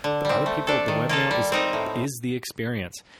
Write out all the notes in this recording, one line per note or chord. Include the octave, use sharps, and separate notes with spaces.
D3
G3 C4
A3
D4 A4
D#3
A#3 F4 A4
G3
C4 D#4 A#4
A2